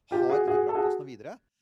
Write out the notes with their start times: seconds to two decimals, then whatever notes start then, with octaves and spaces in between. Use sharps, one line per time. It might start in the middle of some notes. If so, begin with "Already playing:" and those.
0.11 F4 G4
0.29 F#4 G#4
0.48 F#4 G#4
0.69 A4
0.75 F#4 G#4